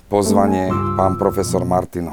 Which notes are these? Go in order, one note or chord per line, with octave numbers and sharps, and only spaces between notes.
G#3 A3 C4
G#5
C#2 G2 F4 C6 D6 E6
B2 F3